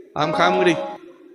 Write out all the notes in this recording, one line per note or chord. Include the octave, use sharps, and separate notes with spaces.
D#4
C#4
G#3
F#3